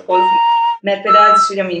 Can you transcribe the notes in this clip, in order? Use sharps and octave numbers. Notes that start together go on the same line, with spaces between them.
A#5
E6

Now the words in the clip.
hoz. Mert például az is, hogy ami